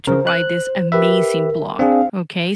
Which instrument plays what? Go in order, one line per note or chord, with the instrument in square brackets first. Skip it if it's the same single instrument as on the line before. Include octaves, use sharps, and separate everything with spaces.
[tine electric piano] C#3 A#4 [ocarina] C5
[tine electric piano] F#6
[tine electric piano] G4 B4 E5 [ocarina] A#4
[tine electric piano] C4 D4 G#4 [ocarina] F5